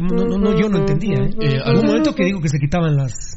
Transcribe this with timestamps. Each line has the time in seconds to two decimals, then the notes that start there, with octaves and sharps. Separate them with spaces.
0.09 A#3
0.40 A3
0.72 G3
1.03 G3
1.34 A3
1.66 A#3
1.82 D4
1.97 D#4
2.18 C4